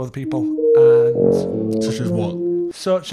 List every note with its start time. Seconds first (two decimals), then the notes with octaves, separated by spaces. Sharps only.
0.24 D#4
0.58 A#4
1.15 F#1
1.51 A2
2.03 F3
2.35 F4